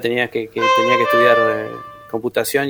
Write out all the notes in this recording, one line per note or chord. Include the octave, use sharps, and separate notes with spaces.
C5
D5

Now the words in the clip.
tenía que, que tenía que estudiar eh, computación